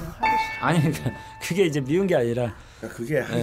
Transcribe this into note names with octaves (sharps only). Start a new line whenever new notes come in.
A5 C#7